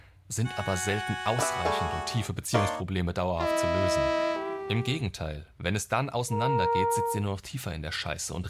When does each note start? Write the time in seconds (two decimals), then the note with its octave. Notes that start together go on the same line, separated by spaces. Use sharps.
0.46 F#4 F#5 G#5
1.39 B3 G4 E5
1.65 G3 A3 G#4
2.54 A#3 D4 D#4 C#5 D5 C6
3.41 E4 D#5
4.38 G4
6.31 A#4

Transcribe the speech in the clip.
sind aber selten ausreichend, um tiefe Beziehungsprobleme dauerhaft zu lösen. Im Gegenteil, wenn es dann auseinandergeht, sitzt ihr nur noch tiefer in der Scheiße und